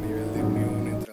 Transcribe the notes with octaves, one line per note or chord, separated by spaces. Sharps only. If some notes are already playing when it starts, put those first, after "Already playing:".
Already playing: G#1 G#2 E3 A3
A1 G#2 F#3
D#5
D#5